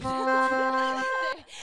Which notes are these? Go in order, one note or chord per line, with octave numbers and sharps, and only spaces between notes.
C4
C5
C4
C5
C5